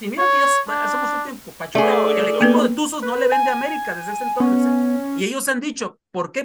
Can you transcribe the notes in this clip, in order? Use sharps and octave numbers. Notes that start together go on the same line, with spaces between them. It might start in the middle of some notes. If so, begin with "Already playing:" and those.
C#5
D4
A3 G#4 D5
A#3 B3 B4
B4
G#5
B3 C#4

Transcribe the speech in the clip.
Y mira que ya hacemos un tiempo. Pachuca, el equipo de Tuzos no le vende a América desde ese entonces, ¿eh? Y ellos han dicho, ¿por qué?